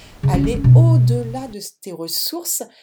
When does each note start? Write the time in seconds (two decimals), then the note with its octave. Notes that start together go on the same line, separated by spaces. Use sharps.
0.23 C#3
0.34 C#4
0.44 G#3
0.54 C#4
0.64 B2